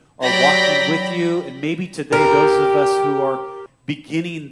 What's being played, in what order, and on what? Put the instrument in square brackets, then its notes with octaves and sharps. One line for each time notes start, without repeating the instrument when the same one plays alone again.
[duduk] F#3 [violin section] G4 D5 A#6 [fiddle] G5 B5
[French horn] G4 [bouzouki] A#4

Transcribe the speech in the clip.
are walking with you, and maybe today those of us who are beginning